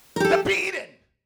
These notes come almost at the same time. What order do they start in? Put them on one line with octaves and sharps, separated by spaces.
A#4 G4 A4